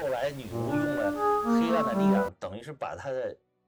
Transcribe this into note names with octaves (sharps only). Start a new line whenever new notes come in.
A#2
D4
G#4
A#3
A3
G3
B4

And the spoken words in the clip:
后来女巫用了黑暗的力量，等于是把他的